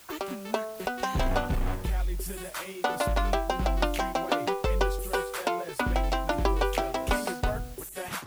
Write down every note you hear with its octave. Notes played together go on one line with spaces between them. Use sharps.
G3
A3
B3
C4
C4 E4
B3 D4
B3 D4
D4 F4
D4 F4
E4 G4
C4
C4 E4
D4 F4
C4 E4
C4 E4
D4 F4
G4 B4
A4 C5
G4 B4
G4 B4
F4 A4
B3 D4
C4 E4
C4 E4
D4 F4
E4 G4
G4 B4
E4 G4
C4 E4
B3 D4
B3
B3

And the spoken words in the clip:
I can work with that. Uh, Cali to the A, we speeding on the freeway. In the stretch LS, baby, we hood fellas. Can you work with that?